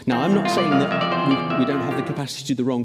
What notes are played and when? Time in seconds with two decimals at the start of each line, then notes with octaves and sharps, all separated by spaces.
0.12 E2 C4
0.32 C2
0.45 F4
0.51 C2
0.58 D5
0.71 F2 F5
0.91 F2 E5
1.01 D5
1.11 E2 C5
1.31 E2 D5
1.50 F2 E5
1.71 F2 F4
1.91 A2 G4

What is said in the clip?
Now, I'm not saying that we, we don't have the capacity to do the wrong